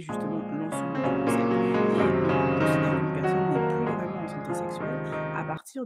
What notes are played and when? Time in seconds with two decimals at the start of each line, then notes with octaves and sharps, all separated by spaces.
0.09 A#1 A#2 F3 G#3
0.72 C#3 C#4
0.95 C4
1.03 C2 A#2 C#3 F#3 C#4
1.27 A#2 A#3
1.51 F#3
1.74 G#3
1.97 F#1 F#2 C3 D#3 F#3 C4
2.29 C#3 C#4
2.60 D#3 D#4
2.92 F2 D#3 F#3
3.23 F#3 F#4
3.55 A#3 A#4
3.86 A#1 G#2 F3 G#3 G#4
4.49 F3 F4
4.80 C#2 C3 D#3 F3 D#4
5.12 D#3 D#4